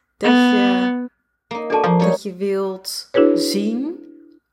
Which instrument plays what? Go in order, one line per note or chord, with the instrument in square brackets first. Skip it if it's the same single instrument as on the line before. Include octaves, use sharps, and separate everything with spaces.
[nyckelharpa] B3
[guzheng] A#3 D#4
[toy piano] D4 A4 A5 [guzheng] F#4 D5
[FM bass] F3 [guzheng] A#3
[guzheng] G3 D#4 C#5
[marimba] D4 E4 F#4 G#4 B4 C#5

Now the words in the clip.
dat je, dat je wilt zien